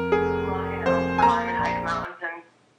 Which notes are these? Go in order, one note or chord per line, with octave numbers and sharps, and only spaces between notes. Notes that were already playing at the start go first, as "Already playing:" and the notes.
Already playing: F2 A#4
F1 G#4
F1
F2 C5
G#5
A#3 A#5
A#1